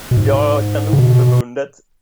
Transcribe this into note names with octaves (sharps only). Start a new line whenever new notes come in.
B2
G#2
C#3
B2